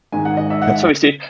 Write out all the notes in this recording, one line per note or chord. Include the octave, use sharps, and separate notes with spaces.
G#2 D#3 G#3 G#5
F#5
D#5
E5
F#5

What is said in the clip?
Yep. Sorry, Steve.